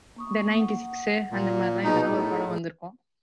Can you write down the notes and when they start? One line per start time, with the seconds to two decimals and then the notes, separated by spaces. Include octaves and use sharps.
0.16 A#3 C#6 D#6
0.59 F#5
1.31 A#2 F#3
1.84 B2 D#4 G#4
2.11 A2